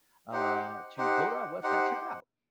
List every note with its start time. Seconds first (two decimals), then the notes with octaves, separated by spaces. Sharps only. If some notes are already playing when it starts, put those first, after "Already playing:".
0.31 D#4 G4 C5 F#5
0.97 D#4 G4 C5 F#5
1.63 D#4 G4 C5 F#5